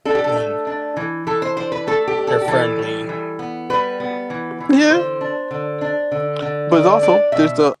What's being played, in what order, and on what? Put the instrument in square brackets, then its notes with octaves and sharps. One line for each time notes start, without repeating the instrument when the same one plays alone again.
[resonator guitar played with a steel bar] D4 A4
G4
A4
A3
D4
E3
E3 A4
C5
D4 C5
B4
A3 A4
G4
D4
A4
G4
E3 A4
G3
E3
B3
G3 B4
B3
E3
E3
D3 C5
D4
D3
D4
D3
D3
D3 D5
D4 D5
B2 E5